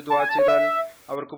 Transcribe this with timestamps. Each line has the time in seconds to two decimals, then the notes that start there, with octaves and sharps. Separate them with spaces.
0.10 A5
0.20 G#5
0.29 A5
0.39 C#5
0.48 E5